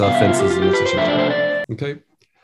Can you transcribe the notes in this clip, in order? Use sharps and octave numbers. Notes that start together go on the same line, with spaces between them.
C3 G3 B3 F5
E5
F4
G4
F4
G4
B4
C5
C3 F3 A3 D4 E5
D5
C5
D5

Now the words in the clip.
uh, fences in Mitzvah tomorrow. Okay,